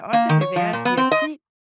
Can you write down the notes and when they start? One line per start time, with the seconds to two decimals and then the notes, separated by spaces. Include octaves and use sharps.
0.13 A#3
0.29 D#3
0.41 C#5
0.56 F3
0.73 A#2
0.85 B3
0.97 C4
1.12 D#5